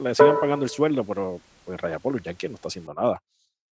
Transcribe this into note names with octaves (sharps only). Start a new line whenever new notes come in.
A4 D5 B5 F#6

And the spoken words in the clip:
le sigan pagando el sueldo, pero pues Raya Polo Yankee no está haciendo nada.